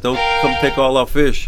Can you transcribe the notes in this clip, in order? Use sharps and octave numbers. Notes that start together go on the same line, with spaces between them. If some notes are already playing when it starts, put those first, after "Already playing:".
A#4 F5 G5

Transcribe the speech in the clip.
Don't come take all our fish.